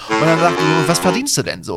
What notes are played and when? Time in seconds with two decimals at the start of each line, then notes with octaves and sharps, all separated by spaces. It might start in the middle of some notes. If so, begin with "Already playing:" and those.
0.10 A2
0.24 A2
0.35 F#2
0.45 F2
0.56 F#2
0.87 F2
1.02 F#2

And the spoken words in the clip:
Und dann sagt er so, was verdienst du denn so?